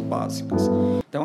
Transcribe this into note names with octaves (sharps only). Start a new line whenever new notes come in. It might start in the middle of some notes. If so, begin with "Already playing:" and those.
Already playing: A2 E3 A3 C4
G2 F#3 B3 E4 A4